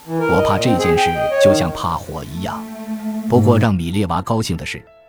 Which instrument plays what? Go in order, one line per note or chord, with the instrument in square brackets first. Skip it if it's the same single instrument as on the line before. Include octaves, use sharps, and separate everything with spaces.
[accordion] E3
A#4
D#5
A#2
C4
G#4
G5
D#5
C#5
D#3
[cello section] A3
G#2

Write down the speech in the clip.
我怕这件事就像怕火一样。不过让米列娃高兴的是，